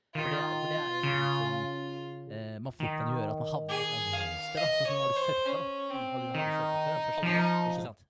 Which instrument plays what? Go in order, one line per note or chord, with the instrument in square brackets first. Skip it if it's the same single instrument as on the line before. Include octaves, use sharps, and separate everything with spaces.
[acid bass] D#3 [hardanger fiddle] F4
[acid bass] C#3
D#3
[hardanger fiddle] G#4
F5
D#5
C#5
C5
C#4
C4
[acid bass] D#3 [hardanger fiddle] D#4
[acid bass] F3 [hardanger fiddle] D#4